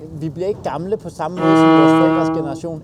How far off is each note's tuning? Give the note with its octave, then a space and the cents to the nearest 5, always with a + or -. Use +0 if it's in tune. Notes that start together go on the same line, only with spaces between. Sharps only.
E3 -45